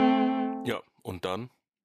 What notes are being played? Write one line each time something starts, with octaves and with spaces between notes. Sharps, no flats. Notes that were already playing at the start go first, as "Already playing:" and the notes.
Already playing: A3 C4